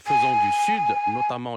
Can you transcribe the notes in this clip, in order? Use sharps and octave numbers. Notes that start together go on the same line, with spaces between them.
G#5